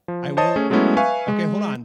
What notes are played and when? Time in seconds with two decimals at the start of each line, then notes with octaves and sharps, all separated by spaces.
0.08 F3
0.37 C5 C#5 D#5 A5 D#6
0.56 A3 C#4 G#4
0.70 F#3 G#3 A3 B3 C#4 E4
0.97 B4 E5 F5 G#5 C#6
1.28 G#3